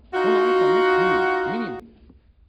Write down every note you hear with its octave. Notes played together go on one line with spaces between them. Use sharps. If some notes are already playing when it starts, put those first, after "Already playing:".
D#4 F4 F#4